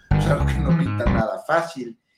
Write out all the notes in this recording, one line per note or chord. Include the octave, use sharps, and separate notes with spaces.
G1 D#3
C#2
C2
E3 F3
G#2
F1 C2 A#2